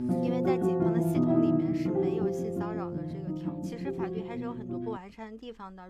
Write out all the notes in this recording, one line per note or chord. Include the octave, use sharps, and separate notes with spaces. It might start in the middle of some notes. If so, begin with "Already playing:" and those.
Already playing: B2
F3
F3
F3 F#4
F3 F#4
E3 F4
E3
B2 D#4
E4
B2 D#4
D#3 E4
D#3
F3 F4
G4
F3 F#4
F3 G4
F3
F3 F4
F3
D#3
D#3
F3 D#4
F3 D4
F3
F3 G4
F3 F#4
F3
B2
B2
B2 F4